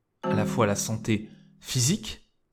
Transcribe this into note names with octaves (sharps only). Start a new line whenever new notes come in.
D#3 G3 C4 F#4 C5 A5